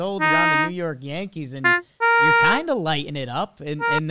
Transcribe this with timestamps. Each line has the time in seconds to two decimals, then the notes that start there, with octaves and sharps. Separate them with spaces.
0.21 D#4
1.64 F4
2.01 A#4
3.81 A#4